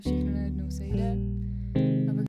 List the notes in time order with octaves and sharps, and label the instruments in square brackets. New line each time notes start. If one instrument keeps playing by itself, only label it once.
[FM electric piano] D2 D3 F#3 B3
A#1 A#2 G3
C3 D#3 G#3 C4